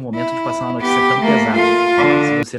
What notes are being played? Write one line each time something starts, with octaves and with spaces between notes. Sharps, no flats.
E4
B3 G4
A3 A#3
F4
D3